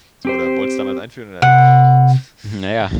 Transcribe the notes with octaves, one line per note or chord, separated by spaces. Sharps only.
C4 G4 C5
C3 F#5